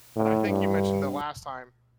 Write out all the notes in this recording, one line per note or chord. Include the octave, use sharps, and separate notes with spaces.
A2
G2